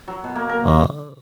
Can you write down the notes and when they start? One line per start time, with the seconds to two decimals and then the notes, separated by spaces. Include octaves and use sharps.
0.08 F#3
0.24 B2
0.36 A#3
0.49 A#4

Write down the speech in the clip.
A